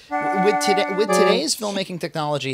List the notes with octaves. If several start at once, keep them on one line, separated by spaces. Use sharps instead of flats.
D4 F#5
F#3 G#4 D5